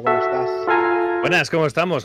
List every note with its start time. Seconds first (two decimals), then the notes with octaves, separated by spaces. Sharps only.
0.07 F#4 A4 E5
0.67 F4 A4 F5 G#5 A#5